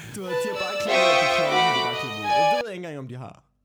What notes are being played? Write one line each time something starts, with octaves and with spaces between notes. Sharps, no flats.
B4 A5
D5 E6
F4 C5 E5 G5 C#6 D#6
A3 F#4 B5 D6
D#5
D5 G#5